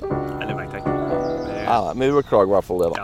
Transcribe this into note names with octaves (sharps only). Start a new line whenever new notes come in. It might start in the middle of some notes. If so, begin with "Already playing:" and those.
G4
C#2 D4 F#4
C#2
C#2 D4 F#4
E4
B3 D4
E3
B3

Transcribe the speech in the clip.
da? Eller veit jeg ikke. Nei. Det, Nei, nei, Men vi beklager i hvert fall det, da.